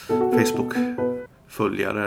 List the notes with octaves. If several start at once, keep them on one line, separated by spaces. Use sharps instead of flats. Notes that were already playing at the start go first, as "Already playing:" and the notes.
B2 A4
F#4
B3 A4
B2
B3
B2 B4